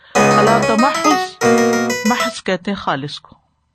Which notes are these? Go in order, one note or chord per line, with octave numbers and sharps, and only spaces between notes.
C#2 C#3 G#3 B3 C#4
D#4
E4
C#4
D#4
E4
G#4
F#4
B2 A#3 A#4
A#4
A#4
B4
B4
E5